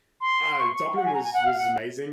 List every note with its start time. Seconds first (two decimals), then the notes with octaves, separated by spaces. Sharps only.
0.20 C6
0.58 C#6
0.71 C#6
0.96 F#5
1.05 G#5
1.14 A#5
1.23 G#5
1.33 F#5
1.45 F5
1.57 F#5